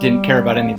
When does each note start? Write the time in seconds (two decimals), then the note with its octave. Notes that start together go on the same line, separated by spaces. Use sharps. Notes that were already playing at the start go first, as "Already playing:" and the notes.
Already playing: G3
0.50 A#3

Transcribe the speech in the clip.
didn't care about any of